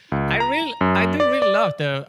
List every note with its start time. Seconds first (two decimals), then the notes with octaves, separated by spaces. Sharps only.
0.12 C#2
0.40 A#5
0.81 F#2
1.20 D5
1.42 D5